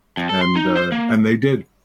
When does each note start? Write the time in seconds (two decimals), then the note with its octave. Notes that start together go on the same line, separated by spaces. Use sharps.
0.17 F2
0.29 A4
0.42 C6
0.55 D#4
0.75 C5
0.92 A#3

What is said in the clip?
And, uh, and they did.